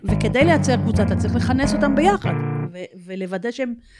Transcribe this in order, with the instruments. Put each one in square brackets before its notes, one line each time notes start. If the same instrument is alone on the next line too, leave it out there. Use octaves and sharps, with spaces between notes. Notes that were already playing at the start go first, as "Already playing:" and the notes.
[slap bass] G#1
G2 D3 D#3 F#3
F2 G#2 G3 A#3
F1 G#3
A#2 D3